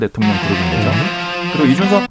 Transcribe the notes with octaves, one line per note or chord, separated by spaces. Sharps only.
F#3
F3
E3
F3
F#3
F3
E3
E3
F3
B3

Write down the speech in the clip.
대통령 그룹인 거죠. 네. 그리고 이준석